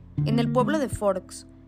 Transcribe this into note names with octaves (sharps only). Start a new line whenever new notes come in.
D2 D3 D4
C4
A#3
G#3